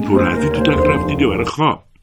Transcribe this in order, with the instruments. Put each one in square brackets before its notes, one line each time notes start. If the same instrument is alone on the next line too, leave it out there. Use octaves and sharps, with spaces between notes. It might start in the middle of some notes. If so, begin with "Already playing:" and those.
Already playing: [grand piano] G#3
[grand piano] G#3 [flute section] C5
[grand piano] D#2 [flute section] A#4
[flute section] C#5
[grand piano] D#2 [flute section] C5
[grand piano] F1 [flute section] C5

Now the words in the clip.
پرحرفی تو تخت رفتید یا برای خواب؟